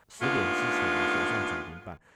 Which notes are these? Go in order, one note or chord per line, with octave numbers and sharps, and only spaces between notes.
D#2 G#3 A3 B3 D4 F4